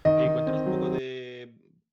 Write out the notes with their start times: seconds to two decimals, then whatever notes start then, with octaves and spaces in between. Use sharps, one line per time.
0.05 D#3 D#5
0.25 D#3
0.47 C4
0.66 F#3